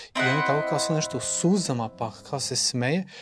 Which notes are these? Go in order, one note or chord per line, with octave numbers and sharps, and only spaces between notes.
C4 E4 D#5 F#5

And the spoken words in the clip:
i ona je tako kao sad nešto u suzama, pa kao se smeje.